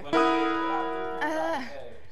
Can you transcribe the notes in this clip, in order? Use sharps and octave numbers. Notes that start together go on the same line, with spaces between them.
E4 A#4 F#5 D#6